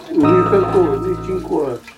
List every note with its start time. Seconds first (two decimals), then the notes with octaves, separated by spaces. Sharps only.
0.22 A1 D#4 F#4 D#6 E6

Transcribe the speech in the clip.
我没有看过，没有经过，